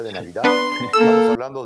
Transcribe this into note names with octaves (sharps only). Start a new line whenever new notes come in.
B3 D4 B4 C6
A#3 A4 E6